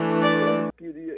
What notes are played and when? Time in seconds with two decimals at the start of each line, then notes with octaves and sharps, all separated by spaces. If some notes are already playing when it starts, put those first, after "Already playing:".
Already playing: E3 A3 D4
0.21 D5